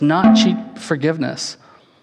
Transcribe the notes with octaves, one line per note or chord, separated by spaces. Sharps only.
A3 B3 C4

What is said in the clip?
not cheap forgiveness.